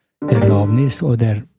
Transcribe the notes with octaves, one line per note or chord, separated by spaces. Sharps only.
D3
G3
A#3
G3
D3